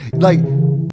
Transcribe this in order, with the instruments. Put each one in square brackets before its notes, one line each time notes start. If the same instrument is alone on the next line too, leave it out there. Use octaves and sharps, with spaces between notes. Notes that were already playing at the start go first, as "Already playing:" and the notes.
[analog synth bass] C3 [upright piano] E3
[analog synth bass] C#3 [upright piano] E3
[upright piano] E3